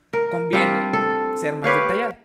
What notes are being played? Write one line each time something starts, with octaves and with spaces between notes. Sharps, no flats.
A#4
G3 C4 D4 F4
A4
G4 B4 C#5 F5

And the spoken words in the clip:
conviene ser más detallado.